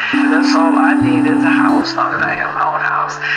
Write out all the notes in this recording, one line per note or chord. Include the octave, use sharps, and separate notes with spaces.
C4 D4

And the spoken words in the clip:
And that's all I need is a house, not that I have my own house.